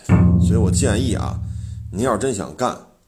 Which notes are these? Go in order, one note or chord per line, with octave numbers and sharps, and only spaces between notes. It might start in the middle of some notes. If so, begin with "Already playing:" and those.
D1 F2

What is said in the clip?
所以我建议啊，您要是真想干，